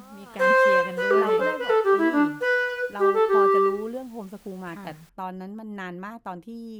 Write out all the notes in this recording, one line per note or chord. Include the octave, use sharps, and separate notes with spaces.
C5
B4
G4
A4
C5
B4
A4
G4
E4
D4
B4
G4
A4
G4